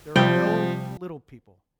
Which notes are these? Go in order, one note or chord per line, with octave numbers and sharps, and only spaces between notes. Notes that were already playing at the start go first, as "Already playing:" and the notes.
C3 F3 G3 G5